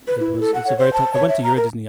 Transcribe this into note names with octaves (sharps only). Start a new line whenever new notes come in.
B4
E4
A4
F#5
C#5
C5
A5
C#5
E5
A#5
A#4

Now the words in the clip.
it was it's a very. T- I went to Euro Disney.